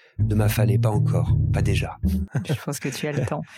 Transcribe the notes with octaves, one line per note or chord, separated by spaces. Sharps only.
G1 A2
A#2
A#2 D#3
G1 E2 A2 D3
D#2 F#3 G3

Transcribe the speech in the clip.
de m'affaler, pas encore. Pas déjà. Je pense que tu as le temps.